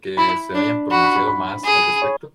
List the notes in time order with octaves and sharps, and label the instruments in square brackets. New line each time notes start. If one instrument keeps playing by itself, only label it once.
[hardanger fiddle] E4 [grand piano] B5
[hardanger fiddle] D4
[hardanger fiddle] F#4 [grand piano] B5
[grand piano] B5
B5
B5
[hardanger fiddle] G#4
[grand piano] C#5